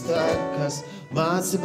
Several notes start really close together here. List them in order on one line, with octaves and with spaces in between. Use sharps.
D5 F#4 A#4 C#4 A4